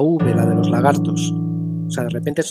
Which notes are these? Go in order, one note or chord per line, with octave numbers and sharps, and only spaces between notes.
A2 E3 F#3 D4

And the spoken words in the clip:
V, la de los lagartos. O sea, de repente